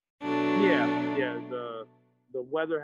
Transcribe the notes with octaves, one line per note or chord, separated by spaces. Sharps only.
B2 F#3 A3 D4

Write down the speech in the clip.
Yeah, yeah. The the weather